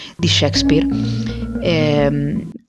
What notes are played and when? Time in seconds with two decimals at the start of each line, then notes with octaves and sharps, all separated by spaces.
0.19 G2 E3
0.55 A#1 C#4
0.92 A#2 A3
1.03 A#3
1.16 A3
1.28 A#1 A#3
1.42 A3
1.55 A#3
1.64 A#2 A3
1.81 A#3
1.93 A3
1.99 A1
2.36 E3